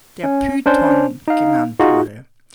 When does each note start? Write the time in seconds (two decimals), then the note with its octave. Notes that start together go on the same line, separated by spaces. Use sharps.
0.24 C#4
0.66 C#4 D4 C5
1.28 D#4 F5
1.80 D#4 F4 F#4 G#4